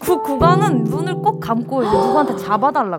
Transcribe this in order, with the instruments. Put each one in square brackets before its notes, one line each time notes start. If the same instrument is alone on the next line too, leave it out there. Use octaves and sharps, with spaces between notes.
[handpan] A4
D3 E3 B3 F#4 G4 A4
G4
F4 G4 C5 C#5